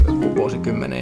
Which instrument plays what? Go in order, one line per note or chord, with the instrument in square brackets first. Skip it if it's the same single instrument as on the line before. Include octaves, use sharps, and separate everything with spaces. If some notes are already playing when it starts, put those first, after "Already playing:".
[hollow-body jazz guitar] C#3 [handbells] D#4
[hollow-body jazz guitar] G#3 [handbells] F4
[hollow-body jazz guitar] G#3 [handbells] G4
[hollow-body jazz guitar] F2
G#3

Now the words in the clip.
vu-